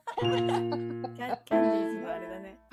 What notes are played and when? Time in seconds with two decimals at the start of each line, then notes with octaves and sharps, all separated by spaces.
0.21 A#2 F7
1.51 A3 E4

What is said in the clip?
キャキャンディーズのあれだね。